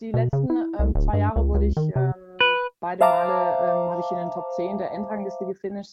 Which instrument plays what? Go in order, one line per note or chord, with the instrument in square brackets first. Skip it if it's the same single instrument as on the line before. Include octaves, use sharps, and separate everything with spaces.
[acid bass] B2
C#3
E4
C2
D1
G2
C#2
C#2
D#3
C3
[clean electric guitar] B4
[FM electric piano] C5 E5 F5 A5 A#5 D6